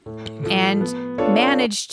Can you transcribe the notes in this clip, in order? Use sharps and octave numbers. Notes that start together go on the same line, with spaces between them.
A2
F3 A3
B3
D4 F4 A4 C#5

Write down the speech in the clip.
and managed